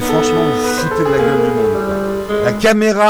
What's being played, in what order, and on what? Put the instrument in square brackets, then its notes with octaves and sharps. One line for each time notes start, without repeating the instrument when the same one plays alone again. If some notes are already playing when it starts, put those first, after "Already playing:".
Already playing: [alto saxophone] B3 [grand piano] D#4
[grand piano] A4
A4
B4
C5
A4
G#4
[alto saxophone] A#3 [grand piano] G#4
[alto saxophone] A#3
A3
G3
G#3